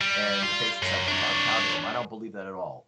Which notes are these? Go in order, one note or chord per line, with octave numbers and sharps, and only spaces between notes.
G3
F4
F#2
D4 C#5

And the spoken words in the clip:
and the patients have to kowtow to them. I don't believe that at all.